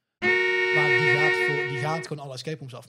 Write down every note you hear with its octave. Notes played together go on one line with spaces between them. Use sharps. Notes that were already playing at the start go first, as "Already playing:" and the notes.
F#4 A#4